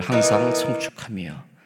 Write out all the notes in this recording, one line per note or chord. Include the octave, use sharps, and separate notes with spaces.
E3 B3 D#4 A#4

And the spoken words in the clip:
항상 송축하며